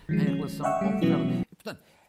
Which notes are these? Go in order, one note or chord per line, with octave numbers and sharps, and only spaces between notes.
D#3 F3 G#3
C#4
D#5 E5 F#5 G5 C#6 E6
G3 A3
B2 E3 F#3 B3 C#4 E4